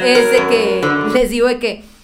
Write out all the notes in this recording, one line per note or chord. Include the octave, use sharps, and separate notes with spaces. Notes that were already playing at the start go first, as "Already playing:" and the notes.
Already playing: F#3
A#4
F#2
D3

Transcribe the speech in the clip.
es de que les digo de que,